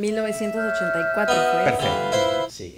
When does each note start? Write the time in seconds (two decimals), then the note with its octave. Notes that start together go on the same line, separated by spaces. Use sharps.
0.12 E5
0.55 C#5 F6 G6
1.28 B3 D#4 F#4
1.79 D3 G3 F4 B4
2.12 E4 C5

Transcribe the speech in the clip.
1984 fue. eso, Perfecto. Sí,